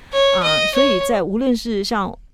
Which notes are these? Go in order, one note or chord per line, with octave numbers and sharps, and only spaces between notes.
C#5
D#5
C#5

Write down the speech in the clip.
啊。所以在无论是像